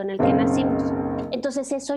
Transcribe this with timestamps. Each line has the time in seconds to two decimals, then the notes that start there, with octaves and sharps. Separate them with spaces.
0.19 F#1 B1 C#3 C4 F5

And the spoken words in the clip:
en el que nacimos. Entonces eso